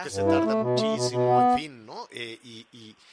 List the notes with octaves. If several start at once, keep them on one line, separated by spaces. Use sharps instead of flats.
G2
E4
A3
B2
A3
B2
B2
B3